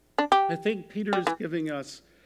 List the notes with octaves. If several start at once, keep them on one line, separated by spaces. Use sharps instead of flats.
D4
G4
G3
E3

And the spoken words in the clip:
I think Peter is giving us